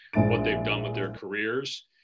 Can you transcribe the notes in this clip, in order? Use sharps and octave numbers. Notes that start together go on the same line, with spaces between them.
A#1 G#3 E4 A6 D7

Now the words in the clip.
what they've done with their careers.